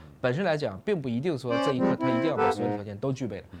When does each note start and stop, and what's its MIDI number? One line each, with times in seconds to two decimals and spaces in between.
1.50 1.70 61
1.50 1.70 72
1.50 1.70 74
1.78 1.91 53
1.78 1.91 55
1.78 1.91 56
1.78 1.91 60
2.00 2.29 60
2.00 2.29 64
2.37 2.50 58
2.37 2.50 59
2.37 2.50 67
2.37 2.50 69
2.37 2.50 71
2.51 2.75 44